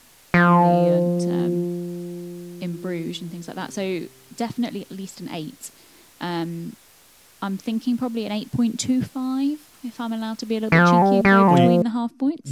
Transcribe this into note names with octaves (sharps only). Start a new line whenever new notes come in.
F3
E3
D3
C3
E3
F3
G3
E3
F3
G3
G3
F3